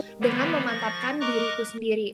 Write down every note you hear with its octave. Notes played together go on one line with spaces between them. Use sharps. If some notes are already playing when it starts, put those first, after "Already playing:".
D3 E3 G3 A#3 B3
F3 C#6 A6 A#6
A#4 D#5 A#5 C#6 D6 F#6